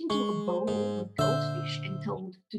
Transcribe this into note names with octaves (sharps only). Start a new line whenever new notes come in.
G#3 C#6
C5
G#2
A#2 D3 C5 E5 E6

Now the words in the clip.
into a bowl with goldfish and told to